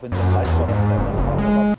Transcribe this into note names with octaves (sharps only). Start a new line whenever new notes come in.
F#2
E2
G#2
F#1
F#1
G#3